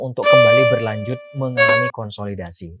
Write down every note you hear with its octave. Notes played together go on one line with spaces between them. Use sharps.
D5
C#5